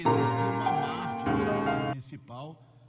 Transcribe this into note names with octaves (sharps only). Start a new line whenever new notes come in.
A#2 G3 A#3 C#4 F4 A#5
G5
D#2 D#3 G#3 C#4 F5
D#5
F5